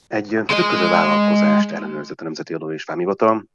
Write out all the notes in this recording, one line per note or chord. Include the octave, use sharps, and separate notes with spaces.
G#3 D#5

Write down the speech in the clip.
Egy trükköző vállalkozást ellenőrzött a Nemzeti Adó és Vámhivatal.